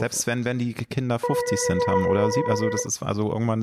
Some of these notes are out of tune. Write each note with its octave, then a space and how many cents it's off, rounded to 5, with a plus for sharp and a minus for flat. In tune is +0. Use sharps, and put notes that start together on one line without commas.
B4 -25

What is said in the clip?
Selbst wenn, wenn die Kinder 50 Cent haben oder sie, also das ist, also irgendwann